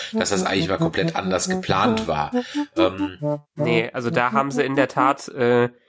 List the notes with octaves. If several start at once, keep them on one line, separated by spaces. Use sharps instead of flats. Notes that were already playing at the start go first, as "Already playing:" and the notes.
A3
F#3
E3
E3
E3
F#3
F#3
B3
A3
B3
D4
E4
D4
D3
D3
E3
E3
A3
B3
D4
D4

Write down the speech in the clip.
dass das eigentlich mal komplett anders geplant war. Ähm, Nee, also da haben sie in der Tat äh,